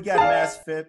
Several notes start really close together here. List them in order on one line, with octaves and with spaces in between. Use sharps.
G#4 A5 F5 D5